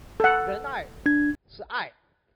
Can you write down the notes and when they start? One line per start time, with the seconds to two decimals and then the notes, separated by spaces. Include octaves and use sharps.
0.20 A4 F#5
1.06 D4 G#6